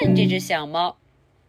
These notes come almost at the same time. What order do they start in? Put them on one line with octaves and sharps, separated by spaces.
D4 C3 F#3